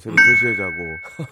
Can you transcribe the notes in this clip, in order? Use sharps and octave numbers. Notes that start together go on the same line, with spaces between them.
G6 C#7